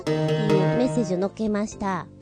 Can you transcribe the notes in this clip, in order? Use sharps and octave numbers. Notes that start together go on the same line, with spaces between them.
D#3
D#3
D#3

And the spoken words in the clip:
っていうメッセージを載っけました。